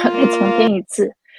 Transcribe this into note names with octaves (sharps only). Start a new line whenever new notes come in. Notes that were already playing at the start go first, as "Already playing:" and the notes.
Already playing: F4
A#3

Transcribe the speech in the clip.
再重听一次，